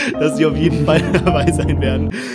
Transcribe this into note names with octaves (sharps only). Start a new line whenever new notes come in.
C4 D#5
A3
D#2
A3
F3
C2
F1 F5
D3
F1
A3